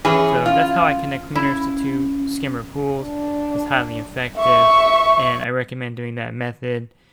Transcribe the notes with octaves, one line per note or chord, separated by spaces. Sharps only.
E3 C#4 G#4 E5
C#4 F4
C#4 E4
D4
E5 C#6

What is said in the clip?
So that's how I connect cleaners to two skimmer pools. It's highly effective, and I recommend doing that method.